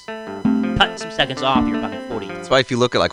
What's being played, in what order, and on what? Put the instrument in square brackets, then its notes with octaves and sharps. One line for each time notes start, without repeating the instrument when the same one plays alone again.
[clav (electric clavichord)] A3
G2
[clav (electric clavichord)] G2 [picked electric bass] A3 C4
[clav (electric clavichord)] F3
A3
A3
C4
D3
[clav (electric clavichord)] D3 [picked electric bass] A#3 D4
[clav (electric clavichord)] A3
C4
G2
F3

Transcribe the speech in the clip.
like cut some seconds off your fucking 40 That's why if you look at like